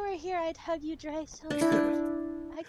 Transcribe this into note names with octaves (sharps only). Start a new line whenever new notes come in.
D4
E4
D4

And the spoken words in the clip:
were here, I'd hug you dry so much. I'd